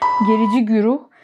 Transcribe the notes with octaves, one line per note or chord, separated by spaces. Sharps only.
B5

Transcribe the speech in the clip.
gerici güruh